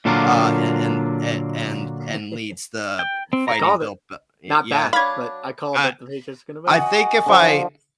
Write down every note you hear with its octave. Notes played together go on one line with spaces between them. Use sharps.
A#2 D3 F#3 A#3 D4 F4
G5
C4
A#5
F#3 D4 F5 B5 G#6
F#4 D#5 F#5 G#5
D3 F3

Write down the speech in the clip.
uh, and and and and leads the fighting Bill. It. Not yeah. that, but I called I, it the Patriots going to win. I think if I,